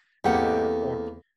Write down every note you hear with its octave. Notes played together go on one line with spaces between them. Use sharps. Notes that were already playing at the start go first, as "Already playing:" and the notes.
E2 A3 A#3 C4 G4 F#5